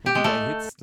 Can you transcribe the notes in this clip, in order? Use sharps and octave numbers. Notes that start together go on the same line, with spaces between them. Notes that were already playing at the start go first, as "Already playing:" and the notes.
G4
G#3
A3